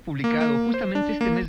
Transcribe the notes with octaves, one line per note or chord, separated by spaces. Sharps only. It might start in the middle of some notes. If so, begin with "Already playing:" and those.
A#3
A#3
C5
D4
A#3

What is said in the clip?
publicado justamente este mes